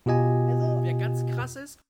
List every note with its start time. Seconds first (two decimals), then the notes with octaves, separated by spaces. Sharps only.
0.06 B2 F4 G4 D#5 G#5